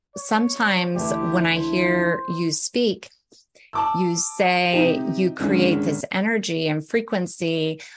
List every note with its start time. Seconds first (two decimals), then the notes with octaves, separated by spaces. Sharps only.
0.16 C#5
0.95 D2 D3 E3 G4
1.56 C5
3.73 A5 D6 E6
4.73 C3 D#4 G4
5.40 G#1 D3 G#3 C#4